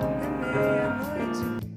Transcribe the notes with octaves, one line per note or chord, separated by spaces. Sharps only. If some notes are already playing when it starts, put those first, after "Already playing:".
Already playing: D#2 C#3 G#3 C4 D#4
D#2
F6
C#3 G#3 C4 D#4
F6
G#2 F6
F3 A#3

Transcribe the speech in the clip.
é meia-noite,